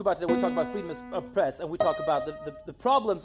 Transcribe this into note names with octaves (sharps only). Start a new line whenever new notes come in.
B3
D#5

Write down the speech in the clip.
about today, we talk about freedom of press and we talk about the, the, the, problems